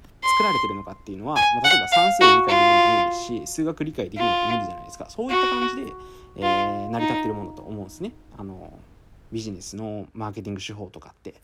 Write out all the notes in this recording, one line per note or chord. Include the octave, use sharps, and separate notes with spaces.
C6
G#5
F#5
F5
F#4
F4
F4
F#4
F4
D#4